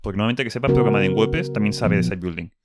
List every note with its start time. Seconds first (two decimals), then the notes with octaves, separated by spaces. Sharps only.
0.68 C#3 F#3 B3 F#4 A#4
1.84 A#2 F3 B3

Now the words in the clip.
Porque normalmente que sepa programar en WordPress también sabe de site building,